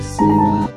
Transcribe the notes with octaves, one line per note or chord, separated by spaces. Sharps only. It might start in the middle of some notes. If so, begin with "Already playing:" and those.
G2 D#3 G#3 A#5
A#5
A5